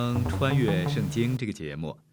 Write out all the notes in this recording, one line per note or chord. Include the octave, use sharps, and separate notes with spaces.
G2
E2
G2
D3
E3
D3